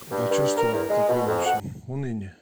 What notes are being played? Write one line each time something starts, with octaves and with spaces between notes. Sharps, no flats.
G2
G2
A#4
E2
G#3
B2
F2
F#5